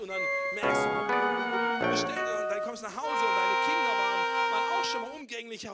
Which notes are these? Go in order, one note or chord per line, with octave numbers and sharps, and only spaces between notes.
C#5 C7
C#2 B2 C#4 G#4 F5 C#6
A#3 B3 D5 F#5
A#4
A#1 A3 C#5 G5
F#4 D#5
C4 A#4